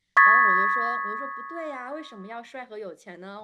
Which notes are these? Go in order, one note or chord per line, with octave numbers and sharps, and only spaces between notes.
C#6 D#6 G#6 A6 B6